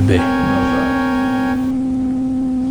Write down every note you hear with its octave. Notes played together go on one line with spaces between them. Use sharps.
A#4 C#5 G5 G#5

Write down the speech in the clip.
be.